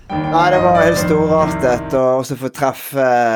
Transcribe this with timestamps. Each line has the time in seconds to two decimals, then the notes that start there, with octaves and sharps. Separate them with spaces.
0.10 D#2 D#3 G3 G5
0.24 G5
0.38 F5
0.53 A1 G2 F3 D#5
0.75 D5
0.96 F2 D#3 G3 C5
1.40 C2 C3 D#3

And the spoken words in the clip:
Nei, det var helt storartet å også få treffe